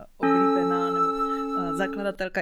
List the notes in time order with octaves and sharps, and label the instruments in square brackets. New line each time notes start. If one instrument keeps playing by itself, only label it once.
[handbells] C#4 A4 [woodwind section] E6